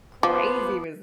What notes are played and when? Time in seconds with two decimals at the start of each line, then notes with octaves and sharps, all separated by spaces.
0.23 F3 B3 C5 D6